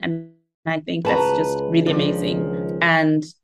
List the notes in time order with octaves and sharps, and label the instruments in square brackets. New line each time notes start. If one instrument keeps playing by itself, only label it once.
[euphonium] C#2 [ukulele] F#4 A5 A#5 [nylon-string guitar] B4
[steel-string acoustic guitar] D#3 F3 [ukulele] D4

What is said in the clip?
And I think that's just really amazing. And